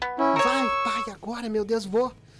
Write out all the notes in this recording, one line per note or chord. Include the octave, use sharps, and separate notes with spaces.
B3
C#4 E4
A#4 C#5 C#6 E6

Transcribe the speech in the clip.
Vai, pai, agora, meu Deus, vou.